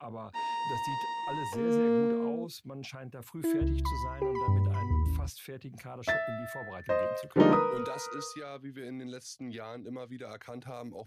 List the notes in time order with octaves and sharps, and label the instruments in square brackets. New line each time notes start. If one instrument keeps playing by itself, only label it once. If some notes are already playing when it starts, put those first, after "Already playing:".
[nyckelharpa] A#5
A#3
[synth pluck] E4
C#2
B5
G4
B5
G2
B5
D#2
A1
[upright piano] E5 A6
C5 D#5
D3 F3 G3 G#3 A#3 D#4
A#4 B4 D#6